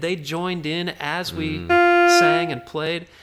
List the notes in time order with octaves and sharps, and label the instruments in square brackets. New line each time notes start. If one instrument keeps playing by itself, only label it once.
[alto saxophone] F4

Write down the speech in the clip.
They joined in as we Mm. sang and played,